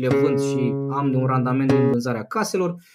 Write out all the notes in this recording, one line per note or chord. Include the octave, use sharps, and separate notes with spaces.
C#3
C#3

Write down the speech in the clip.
le vând și am de un randament din vânzarea caselor